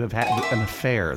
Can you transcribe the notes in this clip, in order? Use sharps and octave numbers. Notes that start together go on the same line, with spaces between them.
G#5
F#5
C6
D6
E5